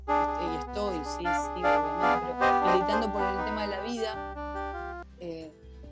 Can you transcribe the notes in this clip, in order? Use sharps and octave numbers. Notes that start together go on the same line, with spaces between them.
D4 G#4
G#4
B3
B3
G#4
D4
D4 D5 F5
G#4
D4 D5 F5
G#4
B3 D5 F5
B3
G4 C5 D#5
D4
C5 D#5
D4
G#4 C5
G4
B3 B4
D#4
G#3
G4
G4
D4
D4
G4
F4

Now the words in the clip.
este, y estoy, sí, sigo obviamente, pero militando por el tema de la vida, eh,